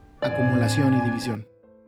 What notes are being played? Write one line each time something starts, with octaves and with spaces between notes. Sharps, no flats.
E2 A2 C4 D4 D5 G#5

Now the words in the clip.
acumulación y división.